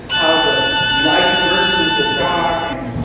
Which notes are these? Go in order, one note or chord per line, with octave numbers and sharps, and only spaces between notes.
A5 F#6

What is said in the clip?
how the light versus the dark and